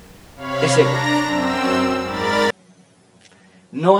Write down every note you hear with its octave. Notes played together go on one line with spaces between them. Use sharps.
C3 C#5 F5 B5
D4 A#5 A#6
F#2 C4 E6
G#2 A#4 D5 B5 A6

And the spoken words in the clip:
es ego. No